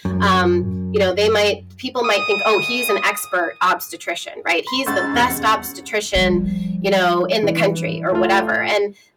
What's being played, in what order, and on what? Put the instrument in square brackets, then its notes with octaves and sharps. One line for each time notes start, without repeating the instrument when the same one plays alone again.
[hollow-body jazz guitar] F#2
[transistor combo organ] D#6
[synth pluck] B5 [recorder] C6
[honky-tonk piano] G#2 E6 [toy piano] C#4 C#6 [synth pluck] C5 F#5 [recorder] A6
[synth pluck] E2 C3 [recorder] F#5
[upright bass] F3 G3
[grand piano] E3
A3 F4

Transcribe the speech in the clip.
um, you know, they might, people might think, oh, he's an expert obstetrician, right? He's the best obstetrician, you know, in the country or whatever. And